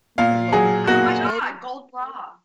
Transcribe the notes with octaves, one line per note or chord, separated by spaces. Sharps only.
A#2 F5
F#3 G#4
A#3 F#4